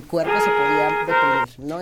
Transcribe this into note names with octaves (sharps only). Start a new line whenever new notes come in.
G#4 A#4
A#4 C5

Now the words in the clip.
cuerpo se podía deprimir, ¿no?